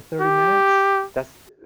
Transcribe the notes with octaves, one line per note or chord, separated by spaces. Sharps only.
G4